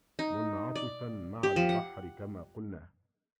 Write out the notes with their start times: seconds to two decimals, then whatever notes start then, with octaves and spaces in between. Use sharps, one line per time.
0.19 D#4
0.75 D5
1.43 G4
1.56 F3
1.69 F#5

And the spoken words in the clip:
منعطفا مع البحر كما قلنا.